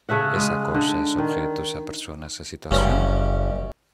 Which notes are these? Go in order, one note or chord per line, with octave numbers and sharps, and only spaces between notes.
C#3 A3 E5 F#5
G#3
D3
D#3
F#1 G2 C#4